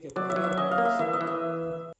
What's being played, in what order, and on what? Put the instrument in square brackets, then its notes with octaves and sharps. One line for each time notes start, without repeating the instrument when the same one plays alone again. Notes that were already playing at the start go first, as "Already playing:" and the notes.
[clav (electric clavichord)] F#3 [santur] D5
[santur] E5
[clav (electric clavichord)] F#3
[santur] E5
[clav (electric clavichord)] C#4 [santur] D#5
[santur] F5
[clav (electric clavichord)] A#3
[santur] E5
[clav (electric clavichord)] E3 [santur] E5
[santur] D#5
[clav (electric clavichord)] E3
[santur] E5